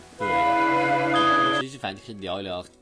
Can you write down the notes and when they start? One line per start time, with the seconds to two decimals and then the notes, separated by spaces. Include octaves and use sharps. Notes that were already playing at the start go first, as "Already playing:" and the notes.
0.19 C#3 D4 E4 B4 F5
1.14 D#6 G#6 G7